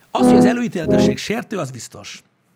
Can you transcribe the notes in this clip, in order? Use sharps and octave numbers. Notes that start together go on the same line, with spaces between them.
G#2 F3 G#3 B3
E2 C3 F3 G#3